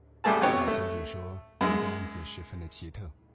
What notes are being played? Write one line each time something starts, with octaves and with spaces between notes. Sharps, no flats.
A1 G3 A3 G#4 A5
F2 B2 G4 C#5
A3
F#2 G#3